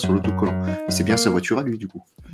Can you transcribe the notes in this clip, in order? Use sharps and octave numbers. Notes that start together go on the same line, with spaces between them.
F#2
F#2
F#2
D#4
F#2
A#3